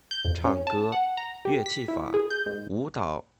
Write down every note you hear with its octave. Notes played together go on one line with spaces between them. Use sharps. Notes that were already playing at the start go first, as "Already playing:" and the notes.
G6
F2
C#4
A5
F#5
A#5
G4
B6
E4
G#4
G6
G#2